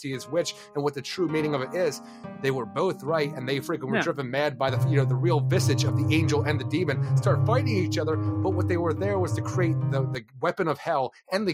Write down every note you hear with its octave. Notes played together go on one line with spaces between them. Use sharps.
G#3
C4
A#3
G#3
G3
D#3
A#2
C3
G#2
A#2
G#2
G2
G#2
G#2
A#2
C#3
C3
A#2
G#2
G#2
G2
G2
A#2
G#2
A#2
C3
D#3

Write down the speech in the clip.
is which and what the true meaning of it is, they were both right, and they freaking were Yeah. driven mad by the you know the real visage of the angel and the demon start fighting each other. But what they were there was to create the the weapon of hell and the